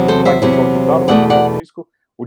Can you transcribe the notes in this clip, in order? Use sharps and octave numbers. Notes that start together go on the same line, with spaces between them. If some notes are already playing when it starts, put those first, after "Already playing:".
Already playing: E2 C3 F#3
A4 C5
C5 E5
E2 C3 F#3
E2 B2 A3 D5 F#5
D5 F#5